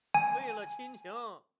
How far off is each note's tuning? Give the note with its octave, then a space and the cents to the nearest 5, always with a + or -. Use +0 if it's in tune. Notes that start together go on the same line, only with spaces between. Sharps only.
G#5 -5